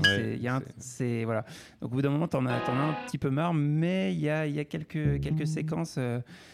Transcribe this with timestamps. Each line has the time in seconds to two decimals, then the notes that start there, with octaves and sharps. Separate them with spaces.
0.04 G#6 F#7 G7
2.50 E3 F#3 B3 C5 D#5 G#5
5.05 C#2
5.31 D#3